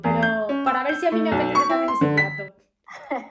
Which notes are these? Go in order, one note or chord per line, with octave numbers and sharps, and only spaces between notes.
E2
G6
C#4
E6
G6
A3
B1
C#6
E4
C6
D3
B6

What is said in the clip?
Pero para ver si a mí me apetece también ese plato.